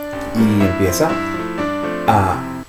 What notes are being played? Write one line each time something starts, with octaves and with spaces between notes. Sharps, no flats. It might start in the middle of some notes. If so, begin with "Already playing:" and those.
Already playing: D4 D5
A1
A2 G3 A#3
G2 E4 E5
F3 C4
G2 E4 E5
F3 A3
G2 D4 D5
F3 A3 C4
F1 E4
F2 C3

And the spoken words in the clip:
y empieza a